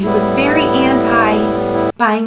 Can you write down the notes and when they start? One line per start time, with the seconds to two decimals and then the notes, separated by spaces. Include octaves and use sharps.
0.03 A2 G3 B3 E4
1.74 E4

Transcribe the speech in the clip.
who was very anti buying